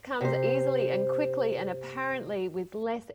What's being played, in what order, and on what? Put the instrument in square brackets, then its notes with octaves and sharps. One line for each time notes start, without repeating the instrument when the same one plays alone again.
[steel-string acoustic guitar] C3 C5